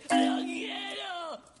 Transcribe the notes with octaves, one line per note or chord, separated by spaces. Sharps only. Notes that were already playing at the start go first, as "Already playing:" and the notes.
C4 D#4 F5